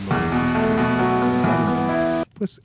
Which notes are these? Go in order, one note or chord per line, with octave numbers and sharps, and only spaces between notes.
E2
B2
A3
B2
F#3
B3
E3
B3
E4